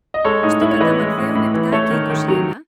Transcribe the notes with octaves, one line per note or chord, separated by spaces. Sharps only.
D#5
G#3 A4 C#5
A2 D#4
A2 E4
C#5
E3 B4 D#5
G#3
A2
A2
E3
A3 A4 C#5
D#3
D#3
F#3